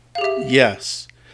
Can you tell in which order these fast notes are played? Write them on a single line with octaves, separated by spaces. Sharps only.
F5 G#4 G4 E5